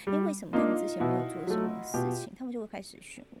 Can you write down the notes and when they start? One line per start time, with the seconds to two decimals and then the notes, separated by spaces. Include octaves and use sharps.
0.07 G3
0.53 A#3 D4 D#4 F4
1.00 B2 E4 F#4
1.47 F#3 A3
1.94 B2 F4 G4